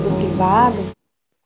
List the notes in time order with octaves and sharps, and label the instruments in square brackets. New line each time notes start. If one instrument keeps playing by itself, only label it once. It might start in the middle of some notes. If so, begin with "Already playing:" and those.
Already playing: [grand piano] A1 D#3 F#3 G#3
F#2
F#2
A3